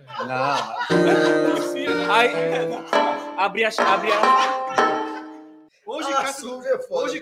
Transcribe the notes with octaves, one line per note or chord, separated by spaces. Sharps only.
D#3 F3 D4
D4 A#4
E3
D4 E4
E3 D#4 F4
C4
D#3 A4